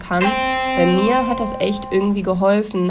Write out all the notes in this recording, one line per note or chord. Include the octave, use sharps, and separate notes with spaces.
C5 G5